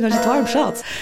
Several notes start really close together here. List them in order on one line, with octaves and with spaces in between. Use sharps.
A#3 E5 B4